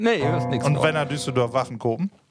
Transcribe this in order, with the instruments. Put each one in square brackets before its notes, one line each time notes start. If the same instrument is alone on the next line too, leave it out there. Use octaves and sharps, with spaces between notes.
[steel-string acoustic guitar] F#2 B2 C4 F5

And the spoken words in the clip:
Nee, hörst nichts Und von. wenn er Düsseldorf Waffen kopen?